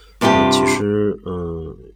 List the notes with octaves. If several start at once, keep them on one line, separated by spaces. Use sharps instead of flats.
G2 C3 G3 F4 G4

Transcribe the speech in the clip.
嗯，其实嗯，